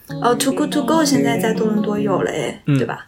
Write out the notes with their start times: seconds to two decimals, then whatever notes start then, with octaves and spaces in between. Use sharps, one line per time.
0.09 D#3 C#4
0.30 C#3
0.52 F#3
0.72 A#3
0.93 F3 C#4
1.14 C#3
1.35 F3 F#3
1.55 A#3
1.77 C#4
1.98 C#3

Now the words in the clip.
呃，Too Good To Go 现在在多伦多有了诶，对吧？